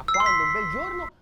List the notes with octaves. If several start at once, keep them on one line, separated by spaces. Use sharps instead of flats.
E6
C7
C6
B6